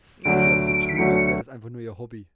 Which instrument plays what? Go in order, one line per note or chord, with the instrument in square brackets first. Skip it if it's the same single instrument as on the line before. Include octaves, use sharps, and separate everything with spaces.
[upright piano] D2 D3 F#3 A3 [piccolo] D7
[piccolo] B6
[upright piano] D2 D3 F#3 A3 [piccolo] C#7